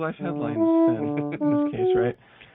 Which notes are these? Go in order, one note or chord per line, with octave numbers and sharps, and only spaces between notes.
D3
E4
D3
D4
F#4